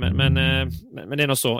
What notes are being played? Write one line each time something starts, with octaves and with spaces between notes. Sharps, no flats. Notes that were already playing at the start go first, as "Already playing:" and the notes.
F2
G2
C#3
E2